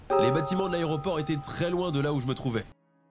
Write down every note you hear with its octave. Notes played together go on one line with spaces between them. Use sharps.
G4 G#4 C#5 G5 A#5 D#6 E6